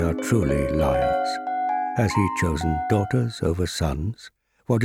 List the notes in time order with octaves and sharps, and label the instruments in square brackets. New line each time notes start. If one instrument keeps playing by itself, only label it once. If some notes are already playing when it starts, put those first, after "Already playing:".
Already playing: [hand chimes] C4 D#4 G#4
C5
C5
C#5
C#5
F#5
F5
F#5
G#5
C6
A#5
F#5
F5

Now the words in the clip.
are truly liars. Has he chosen daughters over sons? What